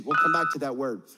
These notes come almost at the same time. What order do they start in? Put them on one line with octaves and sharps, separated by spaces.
D#6 F#6 E6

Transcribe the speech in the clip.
We'll come back to that word.